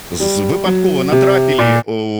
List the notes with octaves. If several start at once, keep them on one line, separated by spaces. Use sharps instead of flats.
G3
F#3
C3
A#2